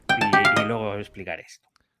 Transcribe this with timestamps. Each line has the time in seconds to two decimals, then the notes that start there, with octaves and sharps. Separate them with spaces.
0.09 G5
0.21 A5
0.33 G4
0.45 F5
0.56 D#5